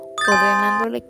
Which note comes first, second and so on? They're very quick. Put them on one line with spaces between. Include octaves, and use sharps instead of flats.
D#6 A6 G6 C6 G#5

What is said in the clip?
ordenándole